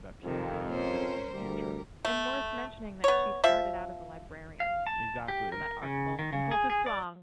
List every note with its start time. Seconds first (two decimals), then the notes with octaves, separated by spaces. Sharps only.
0.24 F2 C3 D#3
0.70 C#4 A#4 C5
1.33 D2 G3 A#4
2.05 A3
3.04 B3 C#5
3.44 F3 E5
4.60 F5
4.87 A5
5.28 G4
5.52 A#4
5.83 C#3
6.19 D#3
6.33 C#3
6.51 G#4
6.70 G#4
6.86 D5